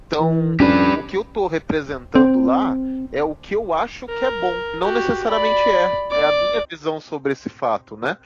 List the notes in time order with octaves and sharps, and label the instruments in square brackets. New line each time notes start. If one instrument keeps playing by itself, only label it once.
[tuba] E3
[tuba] F2 [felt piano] G3 D4 [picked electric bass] C#4 [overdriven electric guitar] G4 B4
[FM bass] C4
[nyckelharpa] A#4
F#4 G4
D5 B5
D5 D6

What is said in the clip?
Então, o que eu tô representando lá é o que eu acho que é bom. Não necessariamente é. É a minha visão sobre esse fato, né?